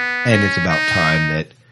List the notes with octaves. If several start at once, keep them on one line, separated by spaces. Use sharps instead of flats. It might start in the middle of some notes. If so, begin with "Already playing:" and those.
Already playing: B3
C#4
D#4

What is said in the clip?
and it's about time that